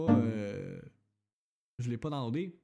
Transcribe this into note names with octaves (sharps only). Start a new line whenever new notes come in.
G#2 A#3 D4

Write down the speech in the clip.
Euh, je l'ai pas downloadé.